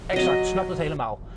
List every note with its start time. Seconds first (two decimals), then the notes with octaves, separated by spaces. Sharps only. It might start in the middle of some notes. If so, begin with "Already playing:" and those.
0.13 F#3 D#5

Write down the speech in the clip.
Exact, snap het helemaal.